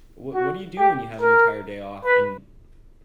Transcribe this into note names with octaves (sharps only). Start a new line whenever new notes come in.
F#4
G4
A#4
B4